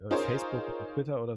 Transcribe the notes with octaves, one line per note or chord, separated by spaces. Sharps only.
D#4 F4 G#4 A#4 C5 C#5